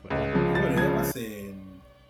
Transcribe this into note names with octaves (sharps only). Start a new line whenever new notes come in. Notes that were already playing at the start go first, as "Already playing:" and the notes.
C#2
C#3 F3
C#2 A6
C#3 F3 G#6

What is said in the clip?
Pero bueno, Y bueno, y además en.